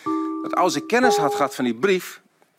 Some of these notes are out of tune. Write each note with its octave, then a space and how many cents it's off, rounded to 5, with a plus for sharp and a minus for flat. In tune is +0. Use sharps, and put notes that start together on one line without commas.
D#4 +45 G4 -15 D6 +0
G#4 +0 G#5 -40